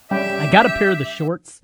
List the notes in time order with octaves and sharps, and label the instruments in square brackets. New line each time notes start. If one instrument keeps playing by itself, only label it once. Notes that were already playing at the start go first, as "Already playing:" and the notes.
[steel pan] G3 C#4 G5 [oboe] G4 [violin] E5